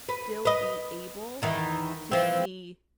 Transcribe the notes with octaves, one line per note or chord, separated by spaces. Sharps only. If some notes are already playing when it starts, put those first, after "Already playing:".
B4
B4 D#5
E2 D#3 E3
E3 F3 C4